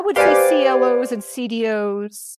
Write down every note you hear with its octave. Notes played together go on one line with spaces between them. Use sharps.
G4 B4 C5 D5 F5 G#5